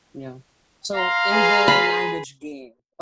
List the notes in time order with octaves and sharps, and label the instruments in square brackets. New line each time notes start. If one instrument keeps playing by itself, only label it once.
[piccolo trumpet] F5 [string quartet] A#5 C6
[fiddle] G#4 B4
[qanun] B5